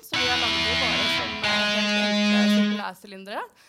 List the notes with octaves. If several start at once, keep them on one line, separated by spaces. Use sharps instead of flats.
E4 F#5
G#3